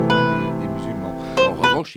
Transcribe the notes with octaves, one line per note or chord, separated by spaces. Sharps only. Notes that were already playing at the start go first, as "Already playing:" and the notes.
Already playing: C3 E3 A3 C4
B4
C5
B4